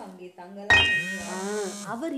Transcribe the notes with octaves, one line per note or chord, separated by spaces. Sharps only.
A#6 D#7 F7 G7